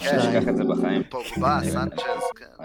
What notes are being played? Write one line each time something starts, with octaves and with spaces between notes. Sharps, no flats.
F3 A3 B3 C#4 F#4 G4
F2 D3 F#3 G3 E4
B4 C5 F5 F#5 A#5 C#6